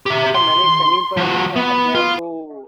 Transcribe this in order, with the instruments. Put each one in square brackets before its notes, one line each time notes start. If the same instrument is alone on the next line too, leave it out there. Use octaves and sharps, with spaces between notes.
[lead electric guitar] G4 E5
C6
F3 F#4
B3
F4